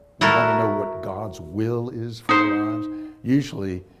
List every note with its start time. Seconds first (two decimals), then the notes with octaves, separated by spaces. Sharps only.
0.21 E4 F#4 A4 A#4
2.29 D#4 C5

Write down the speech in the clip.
we want to know what God's will is for our lives. Usually,